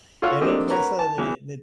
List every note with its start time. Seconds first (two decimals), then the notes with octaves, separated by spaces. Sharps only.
0.22 F4 A4 C#5 F5 F#5 F6
0.40 A3 A#3 C4 D4 G4 D#5
0.70 F#4 A#4 B4 C#5 A#5
0.99 A5
1.18 E2 E3